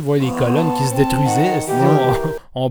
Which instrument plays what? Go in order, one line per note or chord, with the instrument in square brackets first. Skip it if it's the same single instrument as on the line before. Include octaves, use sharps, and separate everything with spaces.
[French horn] B3
[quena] A5
[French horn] C4
[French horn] D#3 [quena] F#5
[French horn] E3 [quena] G4
[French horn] A#4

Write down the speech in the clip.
voir les colonnes qui se détruisaient. On, on